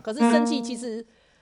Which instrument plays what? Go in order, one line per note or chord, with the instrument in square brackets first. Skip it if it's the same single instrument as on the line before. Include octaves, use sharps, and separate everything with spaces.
[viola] A#3